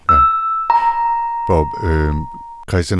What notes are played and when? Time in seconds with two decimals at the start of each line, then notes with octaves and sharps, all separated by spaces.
0.09 E6
0.70 A#5